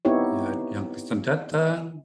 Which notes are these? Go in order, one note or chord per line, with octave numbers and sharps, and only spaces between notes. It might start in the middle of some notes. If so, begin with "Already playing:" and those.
B3 C4 D#4 E4 G4 C#5